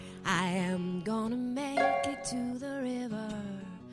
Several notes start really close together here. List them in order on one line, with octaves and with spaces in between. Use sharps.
F5 C#5 G5